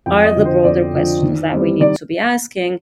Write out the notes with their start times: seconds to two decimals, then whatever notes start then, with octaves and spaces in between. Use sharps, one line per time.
0.06 F2 G5
0.25 D#5
0.35 D3 F3
0.45 C5
0.64 F2 D5
0.93 D3 F3
1.22 D#3
1.52 G3 C4
1.80 D#3 D5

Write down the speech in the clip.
Are the broader questions that we need to be asking.